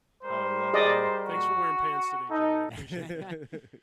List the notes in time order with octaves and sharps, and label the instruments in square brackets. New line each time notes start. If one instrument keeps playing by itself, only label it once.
[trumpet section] G3 A#4 [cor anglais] C5
[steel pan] G#4 D5 D#5
[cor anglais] F#4
[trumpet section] D#4 [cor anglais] A4